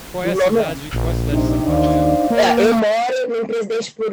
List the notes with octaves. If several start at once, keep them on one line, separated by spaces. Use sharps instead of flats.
A#1
C3 D4 D#4
D#2 C5 D5 F5
A#3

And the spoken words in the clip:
Qual é, a cidade, qual é a cidade que você mora, Mayara? É, eu moro em Presidente